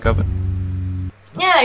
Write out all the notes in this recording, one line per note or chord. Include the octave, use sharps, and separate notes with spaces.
C#2 F#2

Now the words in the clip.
kawę? Nie,